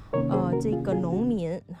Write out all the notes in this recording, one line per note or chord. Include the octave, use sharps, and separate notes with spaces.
C3 D#3 A#3 C#4 A#4 C#5
G#4 C5
F#4 A#4
F4 G#4
F4 G#4
F#4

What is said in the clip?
呃，这个农民，